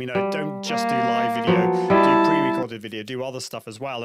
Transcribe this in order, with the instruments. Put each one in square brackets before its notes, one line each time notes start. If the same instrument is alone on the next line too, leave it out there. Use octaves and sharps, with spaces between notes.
[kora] G3
[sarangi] A#3
[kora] F3 F#3 B3
[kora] G3 D#5 [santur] E4 [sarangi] A5